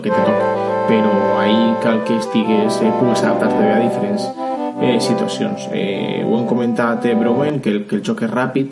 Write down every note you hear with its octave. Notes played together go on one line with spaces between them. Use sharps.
A2 G3 A4 C5
B4 D5
A4 C5
G4 B4
A4 C5
B4 D5
A4 C5
G4 B4
B2 G3 F4 A4
E4 G4
F4 A4
E4 G4
D4 F4
C4
B3 D4
C4
B3
B3
C4
C4 E4
E4
B3 D4
C3 G3 B3 D4
G4 B4
C4
C4
B3
C4
B3 D4
C4
B3
A2 G3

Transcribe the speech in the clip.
que te toque. Però ahí cal que estigues eh, pugues adaptar-te bé a diferents eh, situacions eh, ho hem comentat eh, breument que el, que el joc és ràpid